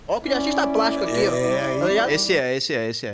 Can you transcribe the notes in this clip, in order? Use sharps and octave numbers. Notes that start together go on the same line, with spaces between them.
C#4 E4 D5
G3